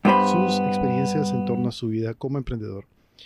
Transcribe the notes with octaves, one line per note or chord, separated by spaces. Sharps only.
G2 B3 C5 B5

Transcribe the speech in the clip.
sus experiencias en torno a su vida como emprendedor.